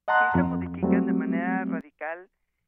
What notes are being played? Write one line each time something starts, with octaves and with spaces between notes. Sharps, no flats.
D#5 F#5 A5 A#5 C6 F#6
F2
F#3 G3 A3 C4